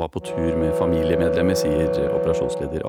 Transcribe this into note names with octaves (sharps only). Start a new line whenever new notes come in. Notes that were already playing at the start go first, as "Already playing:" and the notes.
E3 F#3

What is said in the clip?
var på tur med familiemedlemmer, sier operasjonsleder